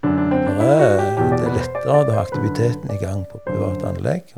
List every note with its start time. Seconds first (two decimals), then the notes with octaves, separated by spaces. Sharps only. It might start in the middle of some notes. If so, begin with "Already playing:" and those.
0.03 F#2 D3 D4
0.18 D4
0.31 C4
0.46 D4
0.60 E4
0.79 F#4
0.99 G4
1.17 E2 B2 G4
1.32 D5
1.46 B4
1.61 C5
1.75 D5
1.94 D5
2.13 C5
2.32 F#2 D3 B4
2.89 D5
3.46 F#2 D3 C5